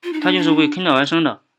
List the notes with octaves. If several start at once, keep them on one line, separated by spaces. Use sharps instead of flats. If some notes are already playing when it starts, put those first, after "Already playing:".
F4
D#4
D4
D4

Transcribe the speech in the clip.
它就是为 Kindle 而生的，